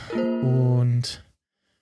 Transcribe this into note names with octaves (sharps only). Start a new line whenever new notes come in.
A#3 F4 A#4 C5